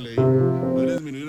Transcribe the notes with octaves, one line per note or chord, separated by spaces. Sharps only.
C3
F3
C4